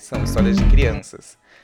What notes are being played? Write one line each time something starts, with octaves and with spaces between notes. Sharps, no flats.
F#1
G3
E1 B1
D3